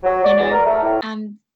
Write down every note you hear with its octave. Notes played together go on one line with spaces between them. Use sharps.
F#3
D5
E2
A#4
A3
A2